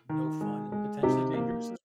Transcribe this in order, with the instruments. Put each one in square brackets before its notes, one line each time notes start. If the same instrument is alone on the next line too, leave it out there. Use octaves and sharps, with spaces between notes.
[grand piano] D#3
G#3
G#3
[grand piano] C3 [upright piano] D#4 G4
[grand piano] A#3